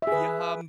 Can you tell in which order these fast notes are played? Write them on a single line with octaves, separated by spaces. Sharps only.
E5 G#4 B4